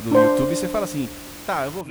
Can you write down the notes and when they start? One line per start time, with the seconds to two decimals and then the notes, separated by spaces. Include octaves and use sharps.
0.11 D4 C5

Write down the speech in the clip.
do YouTube e você fala assim, tá, eu vou ver.